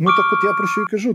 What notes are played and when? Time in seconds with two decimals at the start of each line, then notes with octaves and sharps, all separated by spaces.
0.06 C#6 D6 F6 D7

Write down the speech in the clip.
Ну так от я про що й кажу.